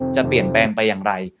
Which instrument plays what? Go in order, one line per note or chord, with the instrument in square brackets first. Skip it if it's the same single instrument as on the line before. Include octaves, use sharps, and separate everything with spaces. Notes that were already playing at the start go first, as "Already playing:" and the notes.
Already playing: [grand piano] F2 C3 D#3 [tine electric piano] C4
[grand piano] F2 C3 D#3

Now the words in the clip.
จะเปลี่ยนแปลงไปอย่างไร